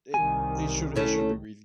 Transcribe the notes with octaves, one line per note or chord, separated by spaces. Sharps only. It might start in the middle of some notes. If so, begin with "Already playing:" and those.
C2 D#3 G#5
A3 C#4 E4